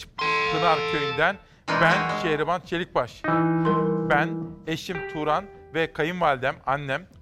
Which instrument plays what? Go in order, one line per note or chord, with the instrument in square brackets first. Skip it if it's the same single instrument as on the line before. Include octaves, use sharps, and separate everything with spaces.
[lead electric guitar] A4 C6
[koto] E3 G#3 A#3 D4 D#4 F4
F#4 G#4 A#4 E5 F5 G5
G#3
[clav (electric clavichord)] E3 D#4
[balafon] G3 A#4 C6
[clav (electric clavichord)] G4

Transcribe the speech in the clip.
Kılıçpınar köyünden ben Şehriban Çelikbaş. Ben, eşim Turan ve kayınvalidem, annem